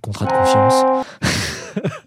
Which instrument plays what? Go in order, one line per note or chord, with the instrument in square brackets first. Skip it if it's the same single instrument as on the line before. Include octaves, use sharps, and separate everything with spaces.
[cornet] C4 [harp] F#5 G#5 A#5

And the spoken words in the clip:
contrat de confiance.